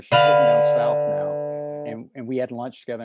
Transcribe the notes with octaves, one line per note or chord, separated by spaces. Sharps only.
D3 B4 F5